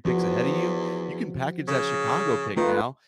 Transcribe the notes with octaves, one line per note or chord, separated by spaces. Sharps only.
E2 F3 F#4
C#3
D#3 A3 F4 B4